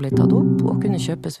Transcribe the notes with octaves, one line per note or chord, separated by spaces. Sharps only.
B1 C3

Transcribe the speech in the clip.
ble tatt opp og kunne kjøpes